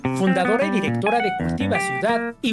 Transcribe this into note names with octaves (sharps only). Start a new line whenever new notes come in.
C3
C4
B3
G3
A#2
G#5
F#5
E2
G2
G4
A#3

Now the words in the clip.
fundadora y directora de Cultiva Ciudad y